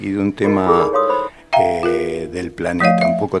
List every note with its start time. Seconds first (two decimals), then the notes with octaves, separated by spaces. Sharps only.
0.44 F4 F#4 A#4 D#5
0.66 E4 F4 G#4 A4 C#6
0.78 D#4 A#4 D5 G#5 B5
0.92 G4 C#5 F5 C6 D#6 E6
1.09 C5 B5
1.53 E5 F5 G5 A#5
1.83 F4 A#4
2.80 F3 A3 C#5 D#5 F5
3.01 E5